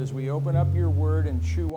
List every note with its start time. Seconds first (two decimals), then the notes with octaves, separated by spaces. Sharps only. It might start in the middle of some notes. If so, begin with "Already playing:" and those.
Already playing: C#3
0.54 F#2
1.25 E2